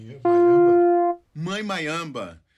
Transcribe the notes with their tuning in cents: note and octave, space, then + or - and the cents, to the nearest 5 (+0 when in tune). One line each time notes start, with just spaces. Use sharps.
F4 -5